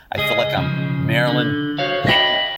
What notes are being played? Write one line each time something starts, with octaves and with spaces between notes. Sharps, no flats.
C#2 G#4 D#5
B1 C#3 F3
D3
F#4 C5 C#5 F5
D#5 E5 G5 B5